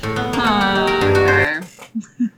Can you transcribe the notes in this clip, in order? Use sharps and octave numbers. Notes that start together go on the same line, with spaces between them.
A2
B3
A#3
F#5
G4
D#4
A#4
G2
F#4
C5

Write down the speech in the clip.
Oh, okay.